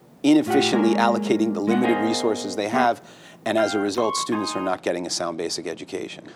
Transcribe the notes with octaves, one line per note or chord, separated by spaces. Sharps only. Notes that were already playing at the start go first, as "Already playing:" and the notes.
A2 F4 G4 F#5
F#3 G#3 A#3 G#4 A#4
G#3 B3 F#5
B3 G#4 A#4 C5 D#5 F5
A#3 B3 G4 G#4
F5 G5
C6 C#6
D#4 G#5 C6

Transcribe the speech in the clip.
inefficiently allocating the limited resources they have, and as a result, students are not getting a sound basic education.